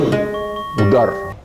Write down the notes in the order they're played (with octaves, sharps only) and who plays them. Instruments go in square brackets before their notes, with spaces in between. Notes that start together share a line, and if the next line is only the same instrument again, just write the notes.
[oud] G#3 [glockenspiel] A#6
[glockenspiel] C#6
C#6
[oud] G3 [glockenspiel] A#6
[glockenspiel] A#6